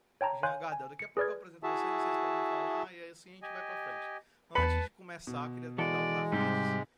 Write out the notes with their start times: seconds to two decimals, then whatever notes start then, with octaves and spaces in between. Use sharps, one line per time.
0.21 C#5 G5 A5 A#5
0.43 C#5 F5 G#5 C6 F#6 G6
0.72 G#5
0.99 C#7
1.17 G#4 B4 D5 F6 G#6
1.63 E4 F#4 G#4 E5 A5
3.42 G4 D#5 G#5
4.55 E2 B4 A5 B5 C#7
5.27 B2
5.78 E3 G#3 F#4 A4 D5
6.32 G#2 C3 G3 G4